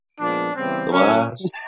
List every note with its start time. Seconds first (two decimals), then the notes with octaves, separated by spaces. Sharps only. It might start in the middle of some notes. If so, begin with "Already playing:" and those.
0.20 A#2 F3 G#3 B3 D4
0.55 C#3 E3 G3 B3 C4
0.91 C#3 F#3 A#3 C#4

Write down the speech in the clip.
Tomás.